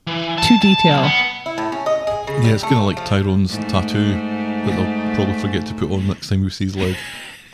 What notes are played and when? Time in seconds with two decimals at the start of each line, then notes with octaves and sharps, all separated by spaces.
0.07 E3
0.38 A5
0.62 A5
0.88 B1
1.03 B3
1.46 E4
1.58 A2
1.72 C#4
1.86 D#5
2.07 G#4
2.27 C#3
2.44 G3
2.63 A3
2.97 F3
3.49 G#2 A3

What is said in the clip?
to detail. Yeah, it's kind of like Tyrone's tattoo that they'll probably forget to put on next time we see his leg.